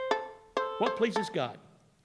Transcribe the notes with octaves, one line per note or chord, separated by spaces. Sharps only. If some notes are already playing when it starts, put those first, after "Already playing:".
Already playing: C5
A4
A4 C5
C5
A4